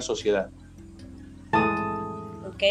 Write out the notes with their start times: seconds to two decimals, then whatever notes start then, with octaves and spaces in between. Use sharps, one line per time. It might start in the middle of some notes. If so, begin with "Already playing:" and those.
1.53 A2 E3 G#3 A5 D#6